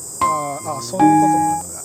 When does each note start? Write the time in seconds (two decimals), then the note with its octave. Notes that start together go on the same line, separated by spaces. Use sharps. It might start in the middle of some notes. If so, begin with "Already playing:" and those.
0.21 C6
1.00 D#3 G#5